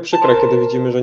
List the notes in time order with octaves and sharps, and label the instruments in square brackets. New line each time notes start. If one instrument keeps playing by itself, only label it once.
[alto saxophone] A5
C5
A#4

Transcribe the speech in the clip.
przykre, kiedy widzimy, że